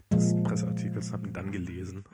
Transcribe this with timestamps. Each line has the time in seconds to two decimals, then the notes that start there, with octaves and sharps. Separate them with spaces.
0.11 A#2 F3 G#3